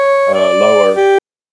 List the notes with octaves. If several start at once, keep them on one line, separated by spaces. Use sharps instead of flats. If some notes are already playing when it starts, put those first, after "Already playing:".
Already playing: C#5
D5
G4